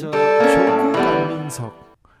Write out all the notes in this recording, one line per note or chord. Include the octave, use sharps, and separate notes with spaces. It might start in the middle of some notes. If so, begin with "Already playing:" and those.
G3 A4
A#3 C#4
A2
E3 G3 B3